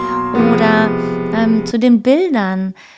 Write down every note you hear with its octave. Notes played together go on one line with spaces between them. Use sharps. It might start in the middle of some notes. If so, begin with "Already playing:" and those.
Already playing: B2 F#3 A#3 C6
C3 F3 G#3 B3